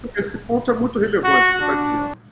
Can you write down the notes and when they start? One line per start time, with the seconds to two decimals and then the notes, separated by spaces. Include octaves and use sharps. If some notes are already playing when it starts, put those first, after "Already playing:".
1.24 F#4
1.61 D4